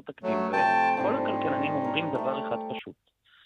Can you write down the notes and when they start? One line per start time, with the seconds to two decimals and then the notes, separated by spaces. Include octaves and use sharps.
0.23 F#3 A3
0.53 C3 F3 A3 G5 A5
0.97 G#2 G3 C4 D4
1.82 A#4 C#5
2.15 A3 G4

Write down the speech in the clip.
תקדים, וכל הכלכלנים אומרים דבר אחד פשוט.